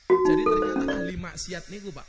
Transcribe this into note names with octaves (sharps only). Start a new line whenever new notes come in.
F#4
D#4
A4
C5
C#4
D5